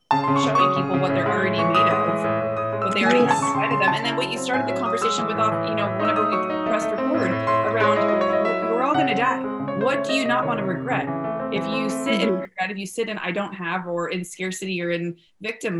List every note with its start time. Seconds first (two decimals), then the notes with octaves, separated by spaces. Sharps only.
0.11 C#3 A5
0.24 C6
0.28 C#3
0.36 C#6
0.44 C#3
0.55 C#6
0.60 F#3 D#6
0.76 C#3
0.94 C#3
1.09 A2
1.26 G#3
1.42 A2
1.58 E3 C#6
1.75 A2 D#6
1.91 G#3 D#6
2.08 E3
2.24 A2
2.41 A2
2.57 A2 D#6
2.73 G#3
2.82 E6
2.90 G#3
3.06 E3 G#5
3.18 G#5
3.22 C#3
3.31 A5
3.38 C#3 C#6
3.55 C#3 C6
3.71 C#3 C6
3.88 C#3 A5
4.04 E4
4.20 F#3
4.36 C4
4.53 A2 G#5
4.69 F#3 E5
4.86 F#3 D#6
5.01 G#3 E6
5.18 E3
5.35 A2
5.52 E3
5.68 A2
5.84 A2
5.99 D#4
6.05 E6
6.16 A3 D#6
6.33 F#3 C#6
6.50 D#4
6.66 A3
6.82 A3
6.98 C4
7.14 A2
7.31 A2
7.47 A2 C6
7.63 A2
7.80 G#3 C#5
7.96 E4 D#5
8.08 D#5
8.13 F#3
8.21 C#5
8.29 E4 D#5
8.45 F#3 E5
8.62 E4
8.78 C#4
8.94 C#3 F#5
9.10 C4
9.28 C4
9.44 G#3
9.60 C#3
9.68 C#5
9.77 C#3 C5
9.92 A3 C#5
10.09 A3 D#5
10.25 C3 D#5
10.42 D#3 C#5
10.58 C3
10.74 C3
10.90 C#3
11.07 E3
11.24 A3
11.40 C4
11.56 E3
11.72 C4
11.89 A3
12.06 E4
12.22 C#4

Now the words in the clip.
showing people what they're already made of, what they already yes. have inside of them, and then what you started the conversation with off, you know, whenever we pressed record around, we're all going to die. What do you not want to regret? If you sit mm-hmm. in regret, if you sit in I don't have, or in scarcity, or in victim